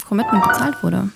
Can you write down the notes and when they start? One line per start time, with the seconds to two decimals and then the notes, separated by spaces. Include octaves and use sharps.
0.21 A5
0.28 E6
0.35 A#5
0.42 D6
0.50 F#6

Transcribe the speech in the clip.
Commitment bezahlt wurde.